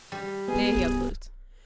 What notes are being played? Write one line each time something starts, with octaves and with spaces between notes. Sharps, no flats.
G3
B3 G#4